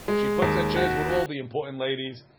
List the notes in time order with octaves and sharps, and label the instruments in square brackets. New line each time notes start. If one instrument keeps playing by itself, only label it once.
[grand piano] G#3
D#2
F#4
F#4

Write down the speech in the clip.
She puts her chairs with all the important ladies.